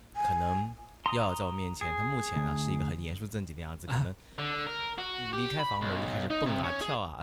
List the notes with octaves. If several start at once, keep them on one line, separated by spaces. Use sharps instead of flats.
G#5
A#5 C6 D#6
G#4
D2
D3
A#4
F#4
G4
B5
B1
D#4
C3
C#4
G#4